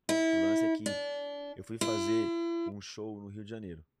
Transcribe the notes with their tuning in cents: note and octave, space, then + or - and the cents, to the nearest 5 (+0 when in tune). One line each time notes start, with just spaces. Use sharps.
E4 -25
D4 -35
E4 +40